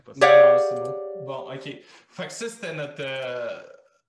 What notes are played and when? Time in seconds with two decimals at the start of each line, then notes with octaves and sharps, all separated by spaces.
0.21 G4 G#4 C#5 D5 F5 F#5